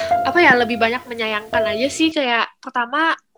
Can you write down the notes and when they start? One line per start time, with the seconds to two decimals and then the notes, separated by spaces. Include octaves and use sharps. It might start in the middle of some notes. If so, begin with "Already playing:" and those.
Already playing: E5
0.11 F5
1.53 E5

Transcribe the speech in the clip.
apa ya lebih banyak menyayangkan aja sih kayak pertama